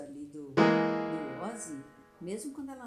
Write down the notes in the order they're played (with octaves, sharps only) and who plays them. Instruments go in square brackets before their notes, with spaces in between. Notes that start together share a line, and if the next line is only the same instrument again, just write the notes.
[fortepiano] E3 G#3 A#3 G#4